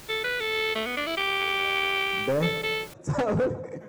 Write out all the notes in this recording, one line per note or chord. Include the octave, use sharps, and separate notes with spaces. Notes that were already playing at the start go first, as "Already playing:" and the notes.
A4
B4
A4
A3
B3
D4
E4
G4
A4
A4